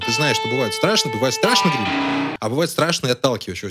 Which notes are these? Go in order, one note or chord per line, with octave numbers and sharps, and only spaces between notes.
A4
G5 B5
F#2 D#3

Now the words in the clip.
Ты знаешь, что бывает страшный, бывает страшный грим, а бывает страшный и отталкивающий.